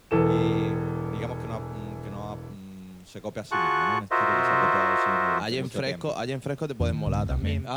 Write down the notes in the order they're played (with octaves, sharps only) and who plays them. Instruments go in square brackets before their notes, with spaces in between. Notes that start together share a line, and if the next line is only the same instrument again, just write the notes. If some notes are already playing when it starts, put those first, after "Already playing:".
[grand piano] E1 E3 A4 E7
[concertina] F4 F#4 G#4 A5 C#6 F#6
F4 F#4 A#4 C5 D#5 E5
[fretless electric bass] F2 E3 D4
D#3
C2 G#2 D3 B3
D#1 C2
F2 A3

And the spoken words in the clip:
y digamos que no, mm, que no mm, se copia a sí mismo, ¿no? Un estilo que se ha copiado a sí mismo durante Allí en mucho fresco, tiempo. allí en fresco te pueden molar también. También.